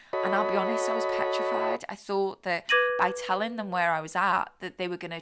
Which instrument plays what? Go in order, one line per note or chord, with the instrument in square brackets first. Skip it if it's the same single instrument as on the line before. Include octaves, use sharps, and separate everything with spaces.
[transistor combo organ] F#4 A4 C#5 D#5 B5
[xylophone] B4 D6 G#6 A#6 D#7 F#7